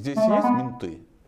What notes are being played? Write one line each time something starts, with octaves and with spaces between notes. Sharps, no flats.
A3
G#3
B3